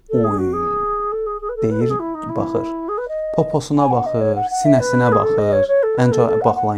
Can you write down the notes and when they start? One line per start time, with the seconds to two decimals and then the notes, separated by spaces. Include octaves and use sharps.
0.09 A4
0.24 G#4
0.38 F#4
0.53 G#4
1.12 A4
1.26 G#4
1.41 G#4
1.49 B4
1.56 A4
1.71 B4
1.80 A4
1.90 G#4
1.99 E4
2.14 D#4
2.29 E4
2.88 G#4
2.98 B4
3.08 D#5
3.77 G#5
3.90 F#5
4.06 D#5
4.20 C#5
4.35 F#5
4.50 F#5
4.64 E5
4.79 B4
5.12 G#4
5.23 A4
5.38 D#5
5.52 C#5
5.68 C#5
5.83 A4
5.97 B4
6.11 A4
6.27 A4
6.41 F#5
6.55 F#5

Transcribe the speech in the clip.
oy deyir, baxır. Poposuna baxır, sinəsinə baxır. Ən çox baxılan